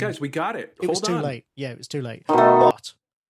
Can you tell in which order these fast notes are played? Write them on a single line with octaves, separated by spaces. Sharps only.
D#3 B2 A3